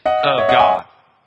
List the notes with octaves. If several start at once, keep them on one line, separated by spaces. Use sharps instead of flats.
D#5 F#5
C#5 E5
D#5 F#5
E5 G#5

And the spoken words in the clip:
of God.